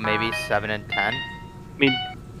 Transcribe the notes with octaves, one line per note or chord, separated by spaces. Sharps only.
E3
D#5
F5
A#5
F#5